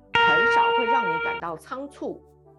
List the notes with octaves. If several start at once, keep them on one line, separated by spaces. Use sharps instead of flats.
A#4